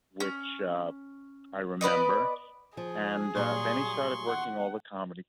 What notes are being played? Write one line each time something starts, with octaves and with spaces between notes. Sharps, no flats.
C#4
B3 B4 D5 D#5
F3 G#4
A#2 F#3 G3 C6 C#6
F#5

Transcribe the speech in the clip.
which uh, I remember. And uh, then he started working all the comedy